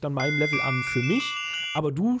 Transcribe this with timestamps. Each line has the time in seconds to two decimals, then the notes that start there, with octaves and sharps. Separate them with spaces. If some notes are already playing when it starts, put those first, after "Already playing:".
0.20 F#6 C7
0.53 D6 D7
0.87 F#6 D7
1.03 E7
1.20 D6 F#7
1.37 F7
1.53 F#6 F#7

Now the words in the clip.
dann meinem Level an für mich, aber du mhm.